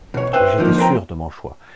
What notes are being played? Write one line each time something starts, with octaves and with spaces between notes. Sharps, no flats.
B2 C#5
B4 C5 E5 G5
C#2 D3 D#3 F3 A3 A#3
F3 C4 B4 G5 A#5